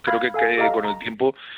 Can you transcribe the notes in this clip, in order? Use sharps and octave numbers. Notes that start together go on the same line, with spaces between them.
F5 B5 F6 G#6
A4 F5 G#5
G4 A4 D#5 F5 A#5 F6
A#5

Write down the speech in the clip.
Creo que, con el tiempo